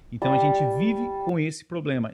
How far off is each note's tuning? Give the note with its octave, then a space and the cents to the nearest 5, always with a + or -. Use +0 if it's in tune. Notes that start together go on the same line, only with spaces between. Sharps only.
G3 +0 A5 +0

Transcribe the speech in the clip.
Então a gente vive com esse problema.